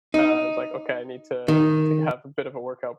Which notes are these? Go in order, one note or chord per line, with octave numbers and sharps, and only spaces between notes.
D#4
D#3